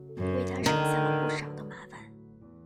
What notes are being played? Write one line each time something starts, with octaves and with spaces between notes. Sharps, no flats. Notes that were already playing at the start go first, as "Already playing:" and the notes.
F#2
D3 D#3